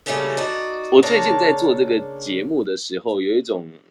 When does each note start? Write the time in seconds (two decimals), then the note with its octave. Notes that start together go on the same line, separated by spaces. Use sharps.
0.06 C#3 G3 A3 A#3 C#4 A4
0.37 D#4 F#4 D5
1.03 C#3 A#3 D4 C#5 A5 A#5